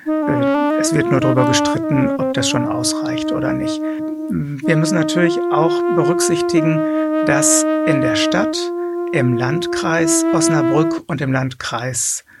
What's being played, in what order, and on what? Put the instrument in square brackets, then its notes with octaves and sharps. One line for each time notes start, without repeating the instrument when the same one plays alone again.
[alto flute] D#4
D4
C#4
D4
D#4
E4
F4
D#4
D4
E4
D#4
D4
C#4
C4
C#4
D4
D#4
D#4
E4
F4
D#4
F4
E4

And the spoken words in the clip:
Äh, es wird nur darüber gestritten, ob das schon ausreicht oder nicht. Wir müssen natürlich auch berücksichtigen, dass in der Stadt, im Landkreis Osnabrück und im Landkreis